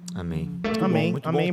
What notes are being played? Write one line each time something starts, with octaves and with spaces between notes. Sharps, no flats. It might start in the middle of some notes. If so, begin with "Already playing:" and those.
Already playing: F3
A3